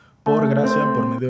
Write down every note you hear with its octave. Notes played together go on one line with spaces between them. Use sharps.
A3
C4